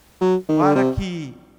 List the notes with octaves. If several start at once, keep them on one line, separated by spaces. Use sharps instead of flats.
F#3
D#3
D3
C3